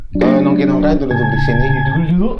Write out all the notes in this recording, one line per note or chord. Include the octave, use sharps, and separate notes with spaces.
F#3 D4
A2 C#3 G#5 A5 G#6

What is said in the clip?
ke nongki nongka itu duduk di sini. Dulu dulu.